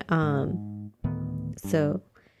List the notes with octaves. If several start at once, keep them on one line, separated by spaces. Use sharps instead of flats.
G#2
D2 A2 D#3 B3
G2